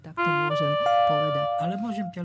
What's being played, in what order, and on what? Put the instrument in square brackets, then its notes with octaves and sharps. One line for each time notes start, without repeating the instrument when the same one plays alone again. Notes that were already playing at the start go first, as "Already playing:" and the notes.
[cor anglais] F4
D5
[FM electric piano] F5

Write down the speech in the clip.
takto môžem povedať. Ale môžem ťa,